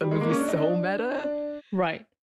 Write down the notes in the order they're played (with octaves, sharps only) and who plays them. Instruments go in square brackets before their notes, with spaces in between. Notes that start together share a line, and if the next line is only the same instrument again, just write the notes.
[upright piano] G3
G#3
A#3
C#4
D4
D#4
D4
D4